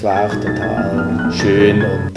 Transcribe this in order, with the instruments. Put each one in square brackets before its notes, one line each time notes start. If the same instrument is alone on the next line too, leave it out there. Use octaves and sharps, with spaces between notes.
[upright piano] A6
G#3 G#6
B1 G#6
B1 A6
A2 G#6
F2 F6
B3 F6
B3
F#6
F2
F1 A6
D3
A6
F1
G#6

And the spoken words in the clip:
war auch total schön und